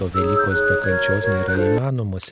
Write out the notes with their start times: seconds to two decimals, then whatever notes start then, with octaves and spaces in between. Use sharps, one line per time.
0.14 D#4 G#4 C#5 E6
0.38 G6
0.49 D#4 G#4 C#5 F#6
0.84 F#4 A#4 C#5 G#6
1.19 F#4 A#4 C#5
1.48 F#6
1.54 D4 F4 A4 C5 G6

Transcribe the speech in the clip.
o Velykos be kančios nėra įmanomos